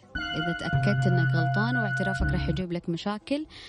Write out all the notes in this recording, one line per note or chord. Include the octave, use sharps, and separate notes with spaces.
D#4 F5 F#6
C3
C#2 D#4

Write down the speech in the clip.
إذا تأكدت أنك غلطان واعترافك راح يجيب لك مشاكل